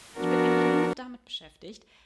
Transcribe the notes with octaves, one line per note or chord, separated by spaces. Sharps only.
F3 B3 D4 F#4 A#4